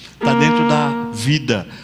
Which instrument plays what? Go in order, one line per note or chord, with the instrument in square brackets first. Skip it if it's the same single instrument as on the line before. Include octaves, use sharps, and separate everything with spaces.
[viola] A#3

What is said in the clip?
está dentro da vida